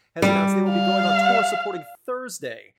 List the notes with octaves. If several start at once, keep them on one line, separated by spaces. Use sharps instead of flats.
G3
F5